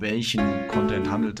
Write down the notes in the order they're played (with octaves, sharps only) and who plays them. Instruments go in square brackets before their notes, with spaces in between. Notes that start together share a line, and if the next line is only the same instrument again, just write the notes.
[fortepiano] C#4 F4
[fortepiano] A3 [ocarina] F#4
[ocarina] D4